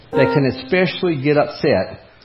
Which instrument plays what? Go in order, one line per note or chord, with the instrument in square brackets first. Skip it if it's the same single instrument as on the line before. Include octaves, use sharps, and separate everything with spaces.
[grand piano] C4 [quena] A#4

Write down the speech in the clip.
that can especially get upset